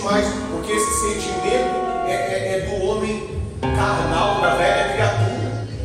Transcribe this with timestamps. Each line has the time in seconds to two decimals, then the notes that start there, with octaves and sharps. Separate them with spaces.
0.10 G#1 G3 A3 A4
0.71 E4 A#4 C#6
1.20 F#4
1.85 F5
3.63 C3 G#5
4.43 F5